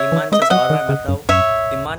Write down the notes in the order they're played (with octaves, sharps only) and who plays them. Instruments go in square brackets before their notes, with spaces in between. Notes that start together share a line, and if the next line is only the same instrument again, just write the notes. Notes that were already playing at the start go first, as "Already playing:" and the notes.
Already playing: [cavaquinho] C#5 E5
[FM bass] E3
[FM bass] G#3 [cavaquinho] D#5
[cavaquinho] E5
[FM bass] F#3 [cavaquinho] D#5 F#5
[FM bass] D#3
C#3
F#2
[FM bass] F#2 [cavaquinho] C#5 E5